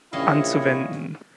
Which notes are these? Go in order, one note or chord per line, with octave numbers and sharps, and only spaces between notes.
A#1 C#3 E3 G3 E4 C#5 D#5 F5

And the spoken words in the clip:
anzuwenden?